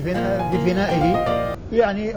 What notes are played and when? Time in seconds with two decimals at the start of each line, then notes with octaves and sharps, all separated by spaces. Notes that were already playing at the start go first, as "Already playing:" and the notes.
0.14 A#2 F3 A#3 F5
0.39 G#5
0.52 A#2 F3 A#3
0.89 A#2 F3 A#3 G5
1.01 F5
1.14 D#5
1.26 A#2 F3 A#3 D5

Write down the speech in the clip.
فناء في فنائه. يعني